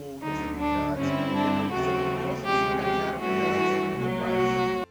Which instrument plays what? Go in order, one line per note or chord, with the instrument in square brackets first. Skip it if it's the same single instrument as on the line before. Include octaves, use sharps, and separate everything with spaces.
[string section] D2 D3 F#3 [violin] D#4
[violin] D4
[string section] G2 D3 G3 C4 E4 [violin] C#4
[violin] D4
[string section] D#2 C#3 F#3 A3 C4 [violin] F#4
[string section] D2 C3 F3 G#3 C#4 [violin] G4
[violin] G4
[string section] G2 E3 A3 C#4 [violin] F#4
[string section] C2 A#2 F#3
[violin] F#4